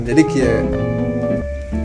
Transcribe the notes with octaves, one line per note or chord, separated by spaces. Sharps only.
G#4
E3
C4
C4
A#2
B3
D5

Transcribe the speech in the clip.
Jadi kia